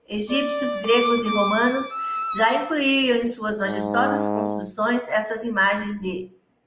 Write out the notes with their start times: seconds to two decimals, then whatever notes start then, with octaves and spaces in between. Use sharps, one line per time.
0.29 D5
0.87 D6
1.26 D6
1.92 E6
3.66 G#2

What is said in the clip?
Egípcios, gregos e romanos já incluíam em suas majestosas construções essas imagens de